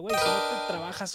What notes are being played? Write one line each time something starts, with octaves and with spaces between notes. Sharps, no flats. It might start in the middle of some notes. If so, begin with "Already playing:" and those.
D4 A#4 B4 D#5 G5